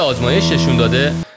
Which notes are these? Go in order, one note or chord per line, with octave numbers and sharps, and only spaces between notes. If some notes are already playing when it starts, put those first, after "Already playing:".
E2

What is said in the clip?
آزمایش نشون داده